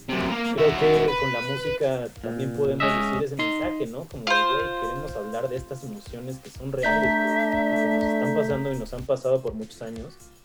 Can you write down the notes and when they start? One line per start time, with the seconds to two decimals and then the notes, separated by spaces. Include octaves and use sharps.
0.09 F#2 C3
0.32 A#3 F5
0.59 F#4 E5
1.08 B4
2.24 A#2
2.80 G#3 C#4 D#5 E5
3.39 D#4 C6
4.27 F4 C5
6.83 A3 D4 E5 A#5 G6 B6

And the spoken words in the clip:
creo que con la música también podemos decir ese mensaje, ¿no? Como de, güey, queremos hablar de estas emociones que son reales, güey, y que nos están pasando y nos han pasado por muchos años